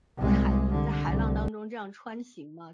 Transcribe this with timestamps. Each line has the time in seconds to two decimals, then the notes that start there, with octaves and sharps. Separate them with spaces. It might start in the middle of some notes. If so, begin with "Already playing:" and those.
0.18 C2 G#3
0.70 D3
1.06 C2